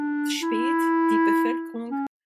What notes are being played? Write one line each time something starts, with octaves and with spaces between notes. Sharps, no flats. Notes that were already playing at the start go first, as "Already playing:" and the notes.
Already playing: D4
E4
C#4